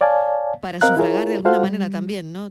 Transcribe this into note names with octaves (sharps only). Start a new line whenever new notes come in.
C#5 D5 F5 G#5 A5
C4 A#4 D#5 F5 A#5 F#6
E4 F4 G#4 A#4 C#5
F4 F#4 A4 C5 F5 F#5
G3